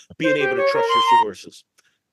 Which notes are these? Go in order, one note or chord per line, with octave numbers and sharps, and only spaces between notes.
C5
G4
C#5
A#4
C6
A#5